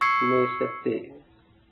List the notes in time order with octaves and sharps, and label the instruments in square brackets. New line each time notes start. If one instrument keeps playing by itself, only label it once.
[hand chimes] C#6 E6 G#6 C7 C#7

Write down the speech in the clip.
มีสติ